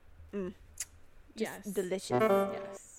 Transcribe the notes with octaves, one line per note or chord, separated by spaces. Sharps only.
B2
A3
G3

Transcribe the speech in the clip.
mm, just Yes. delicious, Yes.